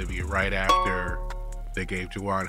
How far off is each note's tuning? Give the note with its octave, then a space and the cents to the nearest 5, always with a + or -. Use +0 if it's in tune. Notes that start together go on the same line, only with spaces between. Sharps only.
F#3 -30 C#6 +10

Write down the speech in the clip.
to be right after they gave Juwan